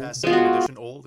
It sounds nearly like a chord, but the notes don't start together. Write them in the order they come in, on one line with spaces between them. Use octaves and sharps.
G#3 F4 B3 F#4